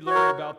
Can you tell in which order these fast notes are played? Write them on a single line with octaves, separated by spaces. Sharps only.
F#4 C#5 A#4